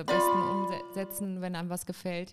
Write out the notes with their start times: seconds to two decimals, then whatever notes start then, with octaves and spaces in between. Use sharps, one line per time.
0.08 F4 D5 B5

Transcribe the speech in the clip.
am besten umsetzen, wenn einem was gefällt.